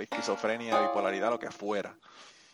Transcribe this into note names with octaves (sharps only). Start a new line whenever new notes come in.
A#3 C#4 D4
E4 F4 G#4 C#5 D5 F#5 G5 D#6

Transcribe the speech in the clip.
Esquizofrenia, bipolaridad, lo que fuera.